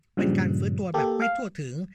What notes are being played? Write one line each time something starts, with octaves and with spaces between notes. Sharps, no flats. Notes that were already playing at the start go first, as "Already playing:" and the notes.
G2 A#2 C#3 F3 G3
A#3 G4 A4
F5